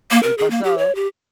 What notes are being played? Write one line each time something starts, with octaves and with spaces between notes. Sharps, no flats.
A#3
A#4
G#4
A#3
G4
C#5
G4